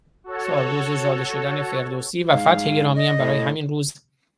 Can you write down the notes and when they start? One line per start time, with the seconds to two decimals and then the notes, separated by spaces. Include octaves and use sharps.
0.24 F#4 A4 C#5
2.33 G#2 F5
2.96 D#5
3.19 A2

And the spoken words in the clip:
سال روز زاده شدن فردوسی و فتح گرامی هم برای همین روز